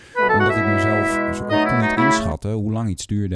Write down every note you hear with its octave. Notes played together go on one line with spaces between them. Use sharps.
B2 A3 B4 B5
A4 A5
F#4 F#5
E4 E5
B2 F#3 A3
B2 G#3
B2 F#3 A3 D#4 D#5
E4
D#4
C#3 F#3 A3 E4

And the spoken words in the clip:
Ja. Omdat ik mezelf, ik kon niet inschatten hoe lang iets duurde.